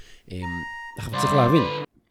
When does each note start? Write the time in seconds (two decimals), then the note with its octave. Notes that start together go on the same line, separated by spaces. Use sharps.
0.42 A#5
1.13 C2 C5 D5
1.56 D3 B4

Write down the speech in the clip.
אמ, עכשיו צריך להבין,